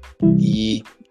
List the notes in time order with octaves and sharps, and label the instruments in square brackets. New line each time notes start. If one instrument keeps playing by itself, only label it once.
[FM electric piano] C3 E3 G3 E4